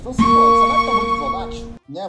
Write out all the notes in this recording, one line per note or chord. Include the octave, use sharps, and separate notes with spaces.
A#3 C#6